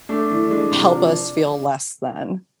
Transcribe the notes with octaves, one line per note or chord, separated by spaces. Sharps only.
A3 D4
E3
G#3 D4
C3
F3